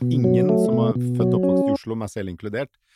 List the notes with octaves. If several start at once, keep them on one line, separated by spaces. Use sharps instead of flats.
B2
F#3
A3
B2
B2
F#3
C#4